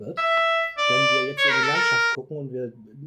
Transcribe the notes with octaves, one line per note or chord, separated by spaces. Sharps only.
E5
D5
C#5
A#4
A4
A#4